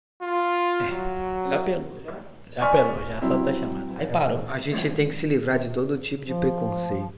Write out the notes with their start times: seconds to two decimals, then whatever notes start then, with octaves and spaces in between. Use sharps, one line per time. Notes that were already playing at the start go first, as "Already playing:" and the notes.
0.22 F4
0.90 F#3
2.61 D5 G#5 C#6 F6 B6
3.22 F#3 C4 E4
6.27 F3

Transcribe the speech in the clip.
Ele apelou já. Já apelou, já só tá chamando. Aí parou. A gente tem que se livrar de todo tipo de preconceito,